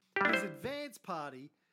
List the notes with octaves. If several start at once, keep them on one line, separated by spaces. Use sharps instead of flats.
G3 D4 E4 G4 C5